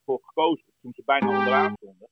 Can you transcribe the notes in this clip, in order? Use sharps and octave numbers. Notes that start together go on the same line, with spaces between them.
G#2 G4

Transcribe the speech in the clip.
voor gekozen. Toen ze bijna onderaan stonden.